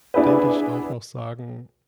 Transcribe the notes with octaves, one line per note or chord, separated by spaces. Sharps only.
B3 D4 E4 G#4 B4